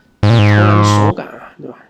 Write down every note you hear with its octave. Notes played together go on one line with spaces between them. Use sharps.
G#2
A#2
G#2